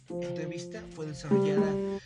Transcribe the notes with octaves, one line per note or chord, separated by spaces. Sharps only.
F3
G3
G3